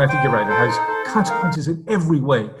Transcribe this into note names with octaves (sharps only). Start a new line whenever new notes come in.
C5 G5
D#4
A4 C5
D#4
A4 C5
C4
D#4 A#4 F5